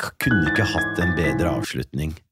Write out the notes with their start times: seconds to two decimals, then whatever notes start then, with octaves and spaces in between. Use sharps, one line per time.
0.22 G#6
0.31 G#2 E3 F#6
0.46 A6
0.55 G#6
0.78 G#6
1.01 A6
1.24 G#2 E3 B6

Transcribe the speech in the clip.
kunne ikke hatt en bedre avslutning